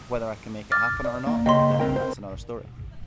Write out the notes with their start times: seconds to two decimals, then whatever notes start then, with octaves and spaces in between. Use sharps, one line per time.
0.72 D6 F6 A6
1.05 D5
1.27 A#3
1.46 C#3 A#3 D#5 G5 C6
1.80 C4 A#4 G5
1.96 C5